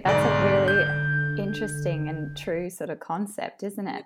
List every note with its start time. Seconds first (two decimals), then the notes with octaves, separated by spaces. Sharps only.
0.05 B1 G#2 D3 D5
0.68 G6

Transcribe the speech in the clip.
That's a really interesting and true sort of concept, isn't it?